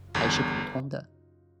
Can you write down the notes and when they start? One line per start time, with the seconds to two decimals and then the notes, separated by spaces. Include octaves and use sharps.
0.15 G1 E2